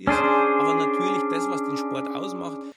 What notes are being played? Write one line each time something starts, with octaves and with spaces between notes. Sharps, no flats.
C#4 D4 G#4 C5